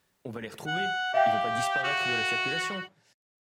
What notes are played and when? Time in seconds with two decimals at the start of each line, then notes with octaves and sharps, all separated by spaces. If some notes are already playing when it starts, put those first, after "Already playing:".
0.67 F#5
1.14 G4 E5 F5 G5
1.84 F#4